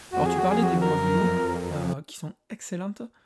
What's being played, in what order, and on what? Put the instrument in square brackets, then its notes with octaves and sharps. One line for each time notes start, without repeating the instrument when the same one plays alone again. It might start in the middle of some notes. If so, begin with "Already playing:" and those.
[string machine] F2 [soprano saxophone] F#4
[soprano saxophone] G#4
F#4
G#4
F#4
[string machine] F#2 [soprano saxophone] A#4
[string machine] F2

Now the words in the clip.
Alors, tu parlais des voix VO qui sont excellentes.